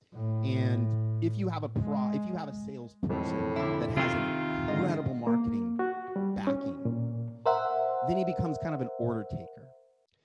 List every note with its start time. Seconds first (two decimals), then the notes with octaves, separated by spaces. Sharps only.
0.14 A2
1.78 G#3
3.10 E1 F2 A2
3.56 D3 E4
3.97 C3 D#3 F4
4.68 G#2 D3 D#5
5.27 A#3
5.79 F#4
6.16 G3
6.47 C#4
6.85 A#2
7.46 A#4 C5 E5 F#5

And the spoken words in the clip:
and if you have a pro, if you have a salesperson that has an incredible marketing backing, then he becomes kind of an order taker.